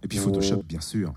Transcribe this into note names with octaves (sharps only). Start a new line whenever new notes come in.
G2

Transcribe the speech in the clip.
Et puis Photoshop, bien sûr.